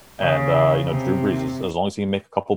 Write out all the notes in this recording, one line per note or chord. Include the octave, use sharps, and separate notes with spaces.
C#3
C3